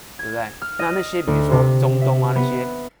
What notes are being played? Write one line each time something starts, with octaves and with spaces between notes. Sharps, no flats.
G#6
F6
D#5
D2
C3
E5
B3